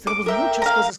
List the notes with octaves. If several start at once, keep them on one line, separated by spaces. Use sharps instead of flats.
D6
A#4 E5 G5
F5 A#5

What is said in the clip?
Tenemos muchas cosas